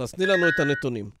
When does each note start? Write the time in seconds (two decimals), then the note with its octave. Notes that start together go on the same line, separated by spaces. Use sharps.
0.24 G#6
0.34 A#6
0.43 F#6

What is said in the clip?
אז תני לנו את הנתונים.